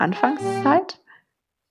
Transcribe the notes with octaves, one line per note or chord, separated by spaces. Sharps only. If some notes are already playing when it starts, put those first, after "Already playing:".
G#4
A#2 G3 G4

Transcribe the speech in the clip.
Anfangszeit?